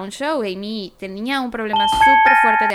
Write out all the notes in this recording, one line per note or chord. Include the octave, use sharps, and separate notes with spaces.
A5 G7
A5 G#6 C#7
G#5 F6 A6 A#6 D#7